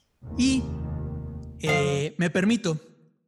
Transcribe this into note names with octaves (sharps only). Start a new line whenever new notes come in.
F1 D#2 D#3
F#2 F3 F5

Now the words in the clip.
Y eh, me permito